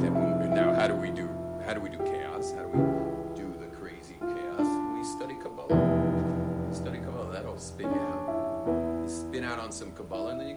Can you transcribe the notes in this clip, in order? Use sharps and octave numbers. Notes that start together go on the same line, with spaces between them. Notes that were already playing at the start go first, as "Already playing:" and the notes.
Already playing: F1 F2 C#3
E4
E4
F4
E4
G4
G4
C#2 C#3 E3 G4
F4
D4
F1 E2 E3
C#4
D4
E4
E2 E3
E4